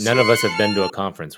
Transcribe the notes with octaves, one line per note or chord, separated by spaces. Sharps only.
C6 F#6 C#7
A5 F6